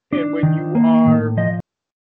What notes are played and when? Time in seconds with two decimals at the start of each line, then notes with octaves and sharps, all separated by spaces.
0.13 D4
0.43 D#3
0.75 A#3
1.06 A2
1.37 F3 D#5